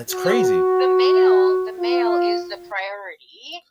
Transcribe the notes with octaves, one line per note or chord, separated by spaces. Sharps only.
F#4
F4